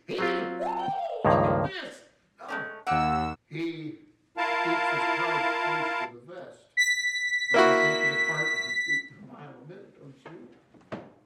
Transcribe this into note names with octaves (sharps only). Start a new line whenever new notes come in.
F#3 C4 F4
C#2 G2 D#3 F3 A#3
G#3 A3 C#4
D#2 A#3 F#5 E6
E4 F4 A#4 F5 A5
B6
A#3 E4 F#4